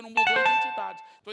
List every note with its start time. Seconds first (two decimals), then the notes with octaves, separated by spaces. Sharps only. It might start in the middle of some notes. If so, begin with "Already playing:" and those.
0.17 A5
0.27 F#5
0.36 C5
0.45 A5